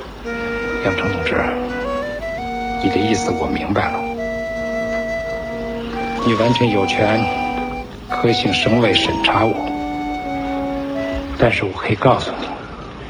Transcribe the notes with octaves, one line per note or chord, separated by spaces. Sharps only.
A#3 A#4
B3
B4
C#5
D5
E5
A#3 F#5
A#3 G5
E5
A#3
A#3
G5
C#6
A#5
B3 G5
B3 F#5
F#5
F#5
E5
E4 G5 A#5
B5
A#5
G5
D4 F#5 G5
C#4
E5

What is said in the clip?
杨成同志，你的意思我明白了。你完全有权可请省委审查我，但是我可以告诉你。